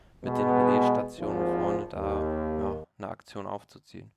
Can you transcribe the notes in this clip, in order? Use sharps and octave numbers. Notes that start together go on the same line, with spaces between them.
B2 G#3 B3
G#1 D#2 F3
D#2